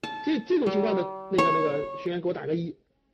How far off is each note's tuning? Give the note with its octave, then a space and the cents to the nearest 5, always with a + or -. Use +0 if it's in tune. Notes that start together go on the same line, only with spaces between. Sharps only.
A5 -20
G3 -40
C#5 -15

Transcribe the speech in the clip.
这这种情况的那个那个学员给我打个一，